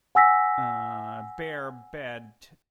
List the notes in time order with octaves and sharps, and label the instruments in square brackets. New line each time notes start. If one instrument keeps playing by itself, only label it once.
[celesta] F#5 G#5 E6 A#6 B6